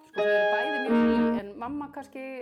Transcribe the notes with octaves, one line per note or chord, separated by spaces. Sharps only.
G#4 D#5 G#5
A#3 D#4